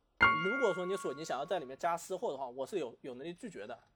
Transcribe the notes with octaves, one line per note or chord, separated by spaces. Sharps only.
C#6 F6 C7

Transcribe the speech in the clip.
如果说你索尼想要在里面加私货的话，我是有有能力拒绝的，